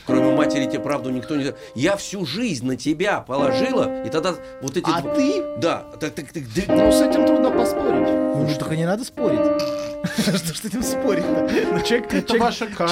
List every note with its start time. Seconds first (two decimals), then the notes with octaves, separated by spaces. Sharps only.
0.09 C4 D#4
3.39 C4
5.05 D4
6.69 C4 D#4
7.10 C4 D#4
7.46 G4
7.52 D4 F4
7.77 G4
7.86 F4
7.93 C4 D#4
9.17 D4
9.26 D#4
9.35 D4
10.83 C4
11.03 D4
11.23 C4 D#4
11.65 F4 G#4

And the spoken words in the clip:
Кроме матери тебе правду никто не... Я всю жизнь на тебя положила, и тогда вот эти... А два- ты? Да, так, так, так, да- Ну, с этим трудно поспорить. Ну, только не надо спорить. Что ж с этим спорить-то? Ну, человек, Это человек- ваша карма.